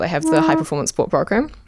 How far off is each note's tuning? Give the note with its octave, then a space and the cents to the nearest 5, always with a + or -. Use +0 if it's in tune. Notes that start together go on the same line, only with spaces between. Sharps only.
D#4 +45